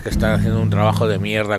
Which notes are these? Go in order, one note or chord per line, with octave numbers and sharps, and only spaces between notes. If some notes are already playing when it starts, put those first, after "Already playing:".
G#2 E3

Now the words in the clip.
que están haciendo un trabajo de mierda